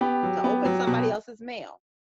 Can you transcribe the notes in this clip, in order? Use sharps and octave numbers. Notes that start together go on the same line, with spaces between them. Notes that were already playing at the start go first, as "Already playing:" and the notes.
B3 G4
F#3
B3
F#3
B2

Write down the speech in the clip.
To open somebody else's mail.